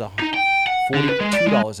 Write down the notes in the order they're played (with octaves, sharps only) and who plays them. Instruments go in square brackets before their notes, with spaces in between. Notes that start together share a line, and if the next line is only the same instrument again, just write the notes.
[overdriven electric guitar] D#4
G5
F#5
D3
B4
G#3
D5
G#3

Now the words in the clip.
a $42